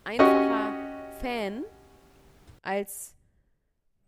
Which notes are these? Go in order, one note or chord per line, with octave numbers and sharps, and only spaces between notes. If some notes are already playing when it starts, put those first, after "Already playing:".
C#4 F#4 G4 D#5 C#6